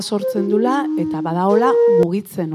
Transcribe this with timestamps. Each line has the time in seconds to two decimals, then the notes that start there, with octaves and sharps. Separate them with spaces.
0.21 C5
0.36 F4
0.50 G4
0.64 D#4
1.50 A#4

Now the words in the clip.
sortzen dula eta badaola mugitzen,